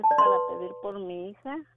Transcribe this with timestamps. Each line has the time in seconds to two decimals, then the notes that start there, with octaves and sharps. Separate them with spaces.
0.04 A5
0.11 D5
0.18 C6
0.26 B4